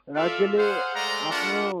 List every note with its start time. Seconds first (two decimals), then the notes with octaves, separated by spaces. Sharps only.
0.16 F4 A4 D5 E5 F5
0.57 G#4 C5 F5 F#5
0.95 G#3 A3 D5 A#5 C6
1.30 A3 D4 F4 A#4 F#5